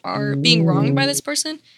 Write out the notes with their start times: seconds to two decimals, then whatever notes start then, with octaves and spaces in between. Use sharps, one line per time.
0.15 C#3
0.43 E3
0.72 C#3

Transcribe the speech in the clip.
are being wronged by this person,